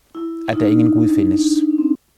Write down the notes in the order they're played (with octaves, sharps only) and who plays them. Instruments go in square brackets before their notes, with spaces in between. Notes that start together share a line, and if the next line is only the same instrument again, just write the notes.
[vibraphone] E4
D#4
D4
D4
D4
C#4
C4